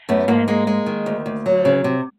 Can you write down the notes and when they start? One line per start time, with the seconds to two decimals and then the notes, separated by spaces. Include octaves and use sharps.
0.09 F#2 A3 B3
0.28 G#2 A#3
0.48 G#3 A#3
0.67 G#3
0.86 D#3
1.06 D2
1.26 D2
1.46 F#3
1.65 C#3
1.84 C3